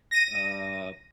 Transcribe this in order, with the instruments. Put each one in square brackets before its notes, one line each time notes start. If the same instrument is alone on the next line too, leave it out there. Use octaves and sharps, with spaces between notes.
[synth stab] A#6 D#7